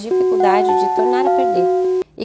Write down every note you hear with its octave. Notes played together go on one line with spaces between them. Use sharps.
F#4
F#5
A5
F#4
F5
F#4
F#4